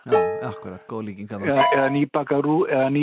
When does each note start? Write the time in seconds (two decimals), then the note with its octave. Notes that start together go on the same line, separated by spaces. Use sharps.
0.12 A4 D#5 G#5
1.56 E5 F5 B5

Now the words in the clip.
Já, akkurat, góð líkinga eða, eða nýbaka rú,